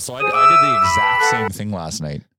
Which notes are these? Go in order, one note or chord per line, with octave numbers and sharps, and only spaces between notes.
G#4 C5 D#6
E5 D6 E6
B5
B4 G5 A5
A4 F#5 F#6